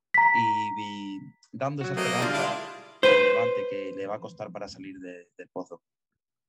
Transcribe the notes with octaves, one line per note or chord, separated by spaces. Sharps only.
A#5 B6
F#3 F#4
F#3 A3 A#3 C4 D#5
D3 G3 D4 F4 G#4
G#3 D4 E4 D5
B4 C5